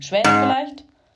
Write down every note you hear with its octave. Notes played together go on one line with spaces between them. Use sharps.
G#2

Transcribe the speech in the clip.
Schwäne vielleicht,